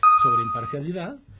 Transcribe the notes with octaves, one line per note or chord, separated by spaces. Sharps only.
D#6